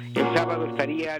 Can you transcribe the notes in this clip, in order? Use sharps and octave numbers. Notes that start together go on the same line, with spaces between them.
A#2 A#3 C#4 F#4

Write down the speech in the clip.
el sábado estaría